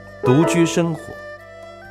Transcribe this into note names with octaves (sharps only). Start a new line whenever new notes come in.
G#4 B4 D#6
E4 A4 D5 E5 A#5 B5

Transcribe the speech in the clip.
独居生活。”